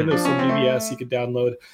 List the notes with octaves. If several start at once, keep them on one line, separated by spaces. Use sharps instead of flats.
F3 D4
C#4
C4
A3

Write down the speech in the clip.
into some BBS, you could download.